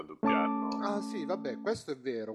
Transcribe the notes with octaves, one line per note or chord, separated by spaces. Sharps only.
A3 C#4 A5 D6